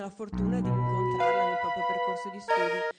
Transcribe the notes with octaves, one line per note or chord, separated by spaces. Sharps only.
B1
B2 B5
B4 F5
A#4 D#5 A#5 G#6